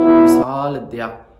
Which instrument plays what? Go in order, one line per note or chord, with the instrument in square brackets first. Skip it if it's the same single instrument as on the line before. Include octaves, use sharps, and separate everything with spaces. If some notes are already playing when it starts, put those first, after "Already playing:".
Already playing: [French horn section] B2 F#3 B3 E4